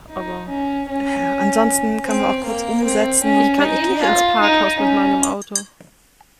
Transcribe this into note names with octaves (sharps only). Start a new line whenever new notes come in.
D#4
C#4
C#4
C4
A#3
C4
C#4
D#4
F4
D#4
C#4